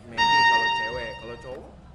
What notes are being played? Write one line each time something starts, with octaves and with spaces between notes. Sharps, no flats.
A#5